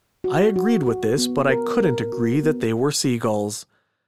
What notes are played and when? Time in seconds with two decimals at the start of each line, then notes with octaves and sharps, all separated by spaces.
0.24 F#4
0.56 F#4
0.87 F#4
1.18 B3
1.49 A#4
1.80 A#4
2.12 F#4
2.43 B3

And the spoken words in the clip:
I agreed with this, but I couldn't agree that they were seagulls.